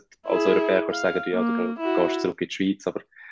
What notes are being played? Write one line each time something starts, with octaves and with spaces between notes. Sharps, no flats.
E4 G#4
F5
A#3
E4 F#4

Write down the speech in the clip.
Als Europäer kannst du sagen, ja, du gehst zurück in die Schweiz, aber